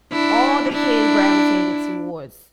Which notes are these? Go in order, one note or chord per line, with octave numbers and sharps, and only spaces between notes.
D4 E4
D4 E4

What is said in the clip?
All the kids gravitated towards